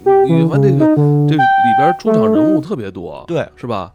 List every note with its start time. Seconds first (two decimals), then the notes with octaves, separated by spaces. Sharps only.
0.06 G4
0.29 E3
0.53 C#3
0.80 D#4
0.97 D3
1.39 G5
2.06 A3
2.35 D#4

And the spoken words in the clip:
你发现这个这里边出场人物特别多，对，是吧？